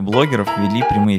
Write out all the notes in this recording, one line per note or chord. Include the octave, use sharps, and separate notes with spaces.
A#4 B5
E4 A#5
G4 A#4 G#5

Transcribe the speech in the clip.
блогеров вели прямые